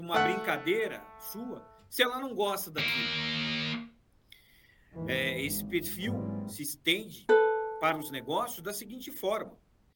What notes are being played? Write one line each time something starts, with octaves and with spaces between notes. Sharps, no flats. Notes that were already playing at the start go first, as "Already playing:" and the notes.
A3 E5 F#5 F#6
D#2 A#3
D#2 G#2 D#3 E3
G#1
G#2 E3 F#3 G3 A#3 C4
A4 B4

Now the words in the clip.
uma brincadeira sua, se ela não gosta daquilo. É, esse perfil se estende para os negócios da seguinte forma: